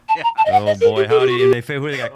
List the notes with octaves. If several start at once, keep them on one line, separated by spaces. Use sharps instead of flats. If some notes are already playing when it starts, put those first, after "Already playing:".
A5
A#5
A5
D#5
F#5
D#5
A#4
G4
A4
G4
F#4
G4